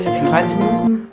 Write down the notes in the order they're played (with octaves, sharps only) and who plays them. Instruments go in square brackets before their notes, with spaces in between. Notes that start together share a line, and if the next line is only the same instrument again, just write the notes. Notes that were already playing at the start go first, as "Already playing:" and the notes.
[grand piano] A#2 [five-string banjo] F4
[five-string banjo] F4
[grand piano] F3
[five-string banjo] G4
[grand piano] A#3
[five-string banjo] F4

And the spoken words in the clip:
Ich habe schon 13 Minuten